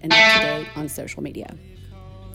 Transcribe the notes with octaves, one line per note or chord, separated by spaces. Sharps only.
A3